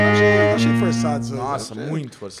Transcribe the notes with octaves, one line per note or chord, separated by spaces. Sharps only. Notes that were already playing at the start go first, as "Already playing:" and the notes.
Already playing: G#2 G#3
A#2 A#3